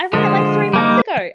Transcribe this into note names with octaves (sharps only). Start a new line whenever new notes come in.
D3 F3 G#3
G3 A#3 D#4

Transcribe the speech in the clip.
I read it like 3 months ago.